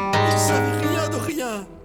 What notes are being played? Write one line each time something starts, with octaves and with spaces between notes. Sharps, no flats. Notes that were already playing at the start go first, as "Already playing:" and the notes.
Already playing: G3
G#2 D#4
G#2
D4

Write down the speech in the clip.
Vous ne savez rien de rien.